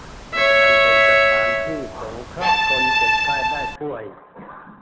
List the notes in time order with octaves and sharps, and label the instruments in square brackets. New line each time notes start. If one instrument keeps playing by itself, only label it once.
[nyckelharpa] C#5 E5
[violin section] A5